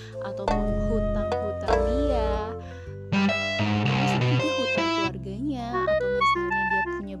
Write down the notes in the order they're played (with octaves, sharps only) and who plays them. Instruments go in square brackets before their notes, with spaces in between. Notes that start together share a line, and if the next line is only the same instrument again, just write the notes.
[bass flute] C5
[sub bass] D#1 [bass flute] G#3 [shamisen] D4 F#4 [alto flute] D#5
[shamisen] B3
[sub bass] A#1 [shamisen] A3 A#3 E4 [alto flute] A4 [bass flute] D5
[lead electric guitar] G3
E5
G#2
C2
B2
C5
E4
[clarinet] F#4
D#5
B4
C#6
F4
A5
A5
F4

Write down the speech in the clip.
ataupun hutang-hutang dia uh, termasuk juga hutang keluarganya atau misalnya dia punya